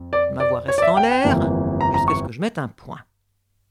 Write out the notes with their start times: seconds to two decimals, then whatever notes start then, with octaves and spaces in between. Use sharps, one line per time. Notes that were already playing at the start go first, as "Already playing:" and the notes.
Already playing: F2
0.13 D5
0.40 D5
0.68 C#5
0.78 D5
0.82 E5
0.97 G5
1.11 G5
1.24 G1 F2 E3 A#3
1.81 A#5
1.94 A#5
2.08 C#6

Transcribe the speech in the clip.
ma voix reste en l'air, jusqu'à ce que je mette un point.